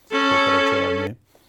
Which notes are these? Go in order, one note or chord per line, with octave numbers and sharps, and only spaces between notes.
C#4 A4